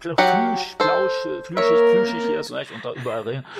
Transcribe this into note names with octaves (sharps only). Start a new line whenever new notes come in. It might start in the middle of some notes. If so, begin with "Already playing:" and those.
F#3 G4 F#5
A4 C5
A#3 A#4 C#5 E5